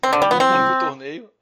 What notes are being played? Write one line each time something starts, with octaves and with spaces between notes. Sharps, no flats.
C4
D3
G3
B3
C4